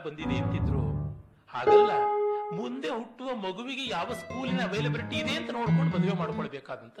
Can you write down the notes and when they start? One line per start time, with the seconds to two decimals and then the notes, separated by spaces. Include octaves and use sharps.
0.19 A1 G2 F#3 B3 C#4
0.54 G1 D2
1.67 G#4
3.87 B4
4.09 E5
4.30 C5
4.47 F#3
4.76 D3
4.97 G#2
5.12 D#4
5.24 A#3
5.66 E3
5.91 F#3
6.21 A4
6.32 A3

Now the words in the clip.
ಬಂದಿದೆ ಅಂತಿದ್ರು. ಹಾಗಲ್ಲ, ಮುಂದೆ ಹುಟ್ಟುವ ಮಗುವಿಗೆ ಯಾವ ಸ್ಕೂಲಿನ ಅವೈಲಬಿಲಿಟಿ ಇದೆ ಅಂತ ನೋಡ್ಕೊಂಡು ಮದುವೆ ಮಾಡ್ಕೊಳ್ಬೇಕಾದಂತ